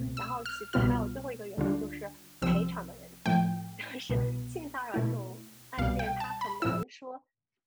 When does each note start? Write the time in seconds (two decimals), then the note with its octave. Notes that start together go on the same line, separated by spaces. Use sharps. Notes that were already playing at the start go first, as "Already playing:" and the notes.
Already playing: C2 B2 A3 C4
0.17 E6
0.46 F6
0.73 C2 B2 G3 B3 F4 F6
1.57 D2 D3 G3 D4 F4
2.42 C2 C3 F3 C4 E6
3.26 A2 F3 A3 G5
4.10 C2 B2 B3
4.94 B2 A3 E4
5.78 C2 B2 G3 F5
5.99 G5
6.20 A5
6.41 B5
6.62 A2 F3 C4 E4 E6